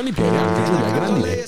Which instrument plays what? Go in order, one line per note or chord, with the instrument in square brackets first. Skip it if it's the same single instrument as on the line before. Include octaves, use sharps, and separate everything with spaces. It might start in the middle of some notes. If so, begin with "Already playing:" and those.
[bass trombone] A2 [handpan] F3 [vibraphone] F4 G4 A4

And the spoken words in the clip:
Lipieri anche Ed Giulia accanto lei è Grandinetti